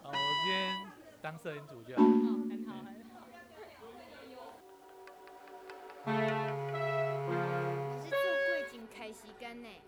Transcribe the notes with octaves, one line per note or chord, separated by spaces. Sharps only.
B5
A3 A#3 D4 F#4 A5 B5
C#3 A3
E5
F3 A#3
C#5